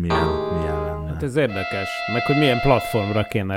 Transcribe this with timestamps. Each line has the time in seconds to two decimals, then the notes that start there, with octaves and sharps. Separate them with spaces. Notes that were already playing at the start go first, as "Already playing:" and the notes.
0.10 A2 D#3 G#3 G4
1.50 E5 F5